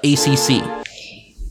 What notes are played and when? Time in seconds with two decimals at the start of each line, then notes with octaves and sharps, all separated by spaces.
0.14 A#3 D4 F4 G#4 A4 A5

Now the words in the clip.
ACC,